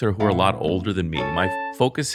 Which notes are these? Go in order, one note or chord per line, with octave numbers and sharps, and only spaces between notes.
A#2 G#3 E4 F5 F#5
F#2 A3
C#4 A4 C#5 A5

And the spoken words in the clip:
who are, who are a lot older than me, my focus